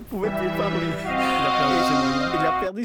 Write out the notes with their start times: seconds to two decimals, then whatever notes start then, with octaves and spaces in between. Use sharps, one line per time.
0.22 E3 G3 E5
1.05 C4 F#4 D#5 F5
2.31 F#4